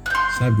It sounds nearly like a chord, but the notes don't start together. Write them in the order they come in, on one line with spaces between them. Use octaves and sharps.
F#6 G6 C6